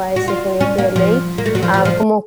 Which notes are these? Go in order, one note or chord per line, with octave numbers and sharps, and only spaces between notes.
F#4
F4
C#4
A#3
F3
A#3
A3
F#3
F3
F3
F3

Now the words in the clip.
a ese proyecto de ley. como